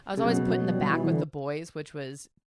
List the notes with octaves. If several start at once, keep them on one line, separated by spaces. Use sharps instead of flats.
C#3
B2 F#3
F#3
G3
E3
D3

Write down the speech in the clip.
I was always put in the back with the boys, which was